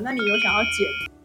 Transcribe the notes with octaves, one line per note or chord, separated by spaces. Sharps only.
C#7
F6
D#7
F#7
D7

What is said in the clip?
那你有想要剪，